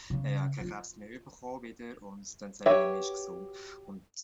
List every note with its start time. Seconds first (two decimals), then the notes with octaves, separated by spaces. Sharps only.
0.10 C#3
0.61 F4
2.66 F#4 G4 B4 C#5 E5